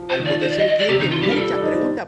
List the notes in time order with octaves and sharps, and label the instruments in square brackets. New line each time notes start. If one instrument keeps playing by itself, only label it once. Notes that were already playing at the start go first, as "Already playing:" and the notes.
Already playing: [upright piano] F3
[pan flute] C5
[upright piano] D#3
[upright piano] F3 [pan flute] D5
[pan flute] C5
D5
D#5
D#5
D5
[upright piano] C3 [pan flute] G4
[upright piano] D#3 [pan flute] D#4
[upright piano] F3 [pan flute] F4
[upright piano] G3 [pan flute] G4
[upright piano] F3 [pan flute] A#4
[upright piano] G3 [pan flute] A4
[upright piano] D4
D#4
C4